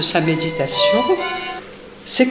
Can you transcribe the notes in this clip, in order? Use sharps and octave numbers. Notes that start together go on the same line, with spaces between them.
B4 C7
D5 B5
F4 F#5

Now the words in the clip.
sa méditation, c'est